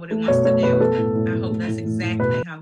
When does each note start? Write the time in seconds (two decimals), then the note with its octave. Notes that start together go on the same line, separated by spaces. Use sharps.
0.11 A3
0.28 B2 C#5
0.45 A3 C#5
0.63 B2 B4
0.73 B4
0.80 B3 A4
0.98 A2
1.15 A2
1.32 A2
1.50 A3
1.67 A2
1.85 A2
2.02 A2
2.19 B2 B4